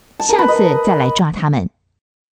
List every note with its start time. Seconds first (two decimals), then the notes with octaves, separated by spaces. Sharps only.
0.20 A5
0.29 A#4
0.39 B4
0.48 D#5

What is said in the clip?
下次再来抓他们。